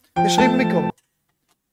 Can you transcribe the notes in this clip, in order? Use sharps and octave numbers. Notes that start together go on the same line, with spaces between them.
F3 G5
A3 A5
F3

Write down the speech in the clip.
beschrieben bekommen.